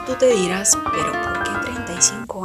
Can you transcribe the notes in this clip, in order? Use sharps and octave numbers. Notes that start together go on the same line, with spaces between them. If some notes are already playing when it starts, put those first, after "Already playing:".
Already playing: F4 D#6
A#2
G4
A3
D#4 D#6
D6
A3
D#6
F4
F6
G2
G6
A2 F6
A#3
C3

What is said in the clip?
tú te dirás, pero ¿por qué 35